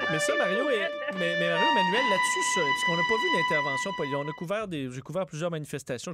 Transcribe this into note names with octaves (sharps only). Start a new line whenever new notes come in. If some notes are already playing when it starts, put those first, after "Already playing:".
Already playing: D5
D5
A#5
B5